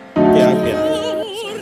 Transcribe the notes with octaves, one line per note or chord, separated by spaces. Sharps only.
D3 F#3 A3 D#4
D#4